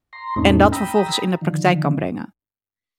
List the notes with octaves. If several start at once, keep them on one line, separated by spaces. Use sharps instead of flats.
A#5 C6
E2 A2 A3 C4 C#4 D#4
G5 A#5 B5 D#6 E6
D3 D#3 F3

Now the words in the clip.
en dat vervolgens in de praktijk kan brengen.